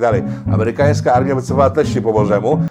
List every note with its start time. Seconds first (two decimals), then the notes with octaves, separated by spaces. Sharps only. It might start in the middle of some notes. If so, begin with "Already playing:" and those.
0.12 B2 G#3 C#4
0.46 G#2 F#3 A#3 C#4
0.81 G#2 D#3 A#3
1.15 B2 F#3 C#4
1.49 F#2 E3 A#3
1.83 A#2 G#3 B3
2.17 B2 F#3 C#4
2.52 E3 C#4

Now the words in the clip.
dalej. Amerykańska armia wycofała też się po Bożemu.